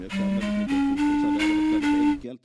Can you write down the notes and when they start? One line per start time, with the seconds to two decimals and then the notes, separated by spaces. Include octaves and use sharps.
0.11 G3
0.40 G#3
0.68 C#4
0.97 D4
1.39 D#4
1.82 D4